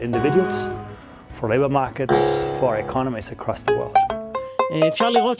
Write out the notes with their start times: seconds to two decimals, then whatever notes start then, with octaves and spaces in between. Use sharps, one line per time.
0.13 G#2 G#3 F#4
2.09 C#2 G#2
3.68 G#4
3.95 G5
4.10 A3
4.35 C5
4.59 C5
4.82 D#5
5.00 C5
5.16 F#5